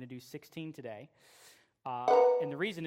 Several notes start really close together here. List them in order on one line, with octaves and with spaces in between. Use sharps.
F#5 B4 A#5